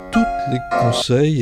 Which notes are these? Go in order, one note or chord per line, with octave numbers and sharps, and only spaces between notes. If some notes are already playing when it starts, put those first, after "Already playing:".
Already playing: F#2 C#4
F5 G#5
F2 C3 F#3 A#3 F4